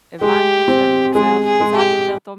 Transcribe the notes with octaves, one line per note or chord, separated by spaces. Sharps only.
G#3 G4
C4
G#3 G#4
G#4
G#3
G4